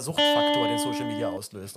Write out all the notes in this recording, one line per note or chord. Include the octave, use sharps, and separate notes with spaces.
D4